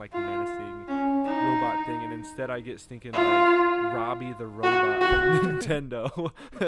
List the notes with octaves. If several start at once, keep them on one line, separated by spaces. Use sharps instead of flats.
F4
C#4
D#4
F4
F#4
F#4